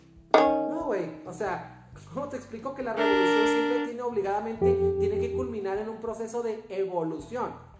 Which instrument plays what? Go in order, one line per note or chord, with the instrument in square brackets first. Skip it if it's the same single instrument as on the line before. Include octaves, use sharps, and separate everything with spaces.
[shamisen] D#3 C#4
[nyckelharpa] D4 A#4
[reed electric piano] F2 G4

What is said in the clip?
No, güey, o sea, ¿cómo te explico que la revolución siempre tiene obligadamente, tiene que culminar en un proceso de evolución?